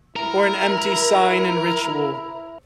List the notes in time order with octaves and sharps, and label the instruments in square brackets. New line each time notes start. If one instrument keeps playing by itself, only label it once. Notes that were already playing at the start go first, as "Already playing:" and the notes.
[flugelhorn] E4 [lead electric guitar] A#4